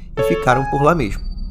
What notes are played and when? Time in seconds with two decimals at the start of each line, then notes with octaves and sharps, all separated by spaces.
0.17 A4 C#5
0.52 G#5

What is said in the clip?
e ficaram por lá mesmo.